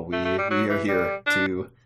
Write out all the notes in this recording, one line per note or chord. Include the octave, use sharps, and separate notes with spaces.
A3
A3
G3
F#3
E3
G3
D4